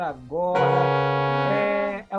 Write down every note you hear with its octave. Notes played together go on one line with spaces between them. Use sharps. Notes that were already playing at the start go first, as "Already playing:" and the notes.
C#3 C#4 A#4 B4 F#5